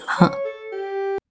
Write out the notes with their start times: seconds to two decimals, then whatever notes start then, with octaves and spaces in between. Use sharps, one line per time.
0.18 C#5
0.45 A4
0.72 G4